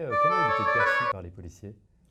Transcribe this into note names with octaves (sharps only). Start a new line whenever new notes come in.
D5
A4
C#5
D5
B4
C#5